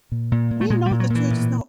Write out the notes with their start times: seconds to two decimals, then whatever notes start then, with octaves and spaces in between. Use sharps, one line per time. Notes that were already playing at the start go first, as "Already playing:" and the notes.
0.12 A#2
0.32 A#2
0.51 A#2
0.61 A3
0.70 A#2 G#3
0.86 G3
0.91 A#2
1.00 F#3
1.10 A#2
1.15 E3
1.31 A2